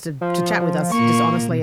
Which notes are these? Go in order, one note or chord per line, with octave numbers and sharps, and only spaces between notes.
F3
A#2 A#3 C#6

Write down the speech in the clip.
to to chat with us just honestly